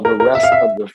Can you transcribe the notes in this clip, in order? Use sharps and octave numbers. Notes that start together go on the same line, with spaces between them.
A#4
A#4
E5
F5
E5